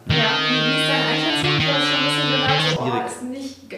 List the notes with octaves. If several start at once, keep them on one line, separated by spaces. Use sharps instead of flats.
D#3
D3
D3
D#3
D3
D3
D#3